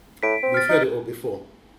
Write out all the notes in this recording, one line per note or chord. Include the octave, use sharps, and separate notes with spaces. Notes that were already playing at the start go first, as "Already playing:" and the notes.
A2 B6 D7
C4
F6 A6
D#4